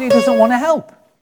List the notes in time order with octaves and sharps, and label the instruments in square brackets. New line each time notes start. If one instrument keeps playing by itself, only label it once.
[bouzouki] C#5